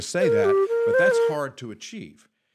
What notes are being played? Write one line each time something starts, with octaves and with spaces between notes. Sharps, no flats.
C5
A#4
G4
A#4
C5
A#4